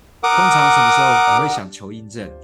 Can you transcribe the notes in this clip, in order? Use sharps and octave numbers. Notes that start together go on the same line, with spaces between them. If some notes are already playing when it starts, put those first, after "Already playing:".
A#4 F#5 D6 D#6